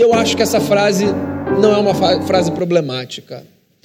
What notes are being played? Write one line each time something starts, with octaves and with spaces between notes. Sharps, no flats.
F#1 F#2 F#3 A3 D4
D3 A3 C4
G1 F#2 F#3 A#3 D4
C3 G3 C4 G4
F#1 F#2 D#3
D#3 A3 D4